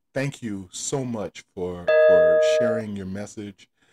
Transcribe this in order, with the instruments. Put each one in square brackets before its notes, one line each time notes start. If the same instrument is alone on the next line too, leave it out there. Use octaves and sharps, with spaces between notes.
[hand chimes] A#4 D#5 G#6